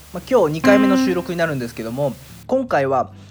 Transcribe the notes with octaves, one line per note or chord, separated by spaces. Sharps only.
C4